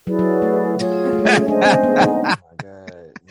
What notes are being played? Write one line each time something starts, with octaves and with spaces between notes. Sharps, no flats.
F#3 E4 G#4 B4 D5
F#3
A3
F4 G#4 C#5
A3
G#3
A3
C#4
D4 G#4 C5 D#5 G#5
C4
B3
D#4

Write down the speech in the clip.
Oh my!